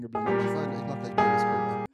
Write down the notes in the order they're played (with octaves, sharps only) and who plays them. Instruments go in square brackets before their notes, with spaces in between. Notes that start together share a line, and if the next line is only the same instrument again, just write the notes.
[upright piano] G#4
[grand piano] A#2 G3 A#3 [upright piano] G4
[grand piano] A#2 G3 A#3 [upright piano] G#4